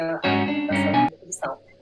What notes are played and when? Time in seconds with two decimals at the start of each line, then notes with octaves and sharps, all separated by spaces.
0.24 G#2 C#4 F#4 C#5
0.48 D4
0.70 G2 C#4 D#4
0.94 B2 D4 G#5